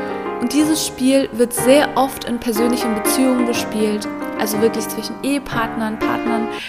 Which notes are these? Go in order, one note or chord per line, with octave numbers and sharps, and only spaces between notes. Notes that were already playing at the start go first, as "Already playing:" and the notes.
Already playing: G2 D#3 C4 D4 D#4 G#4 C5
G4 A#4
F4 G#4
D#2 D3 G#4 C5
D2 D3 G4 A#4
D#2 D#3 F4 G#4
D#4 G4
D4 F4
D4
D4 F4
G2 D#3 C4 D#4
D4
D4
C4 D#4
D4 F4
G2 D3 D#4 G4
D#4 G4
D2 D3
D4 F4
F4 G#4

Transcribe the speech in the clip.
Und dieses Spiel wird sehr oft in persönlichen Beziehungen gespielt, also wirklich zwischen Ehepartnern, Partnern,